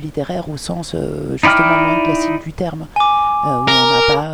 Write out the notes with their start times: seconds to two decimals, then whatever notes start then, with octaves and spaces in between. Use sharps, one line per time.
1.43 D#4 E4 D5 G5 F6
2.96 G#5 D6
3.68 A#4